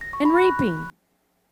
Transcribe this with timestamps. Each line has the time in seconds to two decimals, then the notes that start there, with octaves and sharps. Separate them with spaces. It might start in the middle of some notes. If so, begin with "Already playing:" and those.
0.01 A#6
0.13 C#6
0.25 B5
0.37 F#6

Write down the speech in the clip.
and reaping.